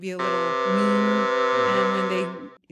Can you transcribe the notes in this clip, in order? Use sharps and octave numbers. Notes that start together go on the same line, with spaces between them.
C3 B4